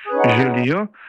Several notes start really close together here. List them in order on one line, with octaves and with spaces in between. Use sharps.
G#4 B4 C#4 D#4 F#5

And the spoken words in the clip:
želijo.